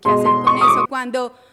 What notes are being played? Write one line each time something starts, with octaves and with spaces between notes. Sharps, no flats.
B2 G#3 C6
C6
C#6
D#6
D6